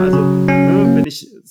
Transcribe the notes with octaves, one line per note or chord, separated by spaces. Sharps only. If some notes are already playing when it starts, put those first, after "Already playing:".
Already playing: F#3
C#3
C#4
A#3